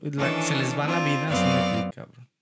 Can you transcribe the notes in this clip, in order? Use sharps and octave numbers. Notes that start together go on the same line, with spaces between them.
D#3 E3 C#4 D4 A4
C4 D4 F4
F#2 B3 C4 D5 F5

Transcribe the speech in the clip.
la- se les va la vida haciendo clic, cabrón.